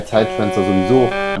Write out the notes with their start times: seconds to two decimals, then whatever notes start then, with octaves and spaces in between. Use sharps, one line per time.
0.13 F#3
1.11 G3